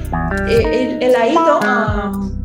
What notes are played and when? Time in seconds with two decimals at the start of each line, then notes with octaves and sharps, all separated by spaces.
0.12 E2
0.31 G3
0.64 D#4
1.35 E4
1.61 G#3
1.95 G#3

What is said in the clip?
Eh, él, ha ido a,